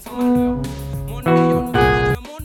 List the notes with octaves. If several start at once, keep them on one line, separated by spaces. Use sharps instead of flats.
B3
C#3
E3 B3 F#4
C2 A#2 G#4 F#5